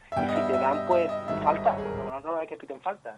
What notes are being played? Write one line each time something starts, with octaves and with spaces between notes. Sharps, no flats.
E5
G2 G3 B3 G5
D#5
E5
E5
D#5
E5
E5
D#5
G#1 G2 D#3 G#3 E5
E5
D#5
C#5
G#4
A#4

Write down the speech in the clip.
y si te dan pues falta. Lo más normal es que piten falta.